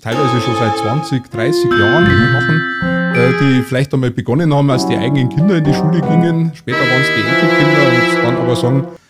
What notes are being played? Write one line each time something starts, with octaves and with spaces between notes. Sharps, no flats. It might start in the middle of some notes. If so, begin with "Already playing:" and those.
A#3 C4 C#4 E4 A4 G#5 D#6
F4
B3 E6 G6
B2 D3 A6 B6
C4
F3 C4
G#4 D7
F#3 G3 C#4 E4 F#4
D5
F#3 C4 D#4 F#4 G4
C3 F3 G#3 B4 F#5
D#2 D#3 D#4 E4
E3 F3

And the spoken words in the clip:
teilweise schon seit 20, 30 Jahren mhm. machen die vielleicht einmal begonnen haben, als die eigenen Kinder in die Schule gingen. Später waren es die Enkelkinder und dann aber sagen,